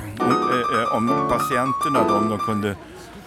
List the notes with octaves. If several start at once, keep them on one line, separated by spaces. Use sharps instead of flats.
F3 G#3 B3 D#4 F#4 D6
D#6
D6
D#6
D6
D#6
D6
D6
D3 F3 A3 C#4 D6
C#6
D6
D#6
D6
C#6
D6
F3 G#3 B3 E4 A4 D#6
D6
D6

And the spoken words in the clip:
om, eh, eh, om patienterna då, om de kunde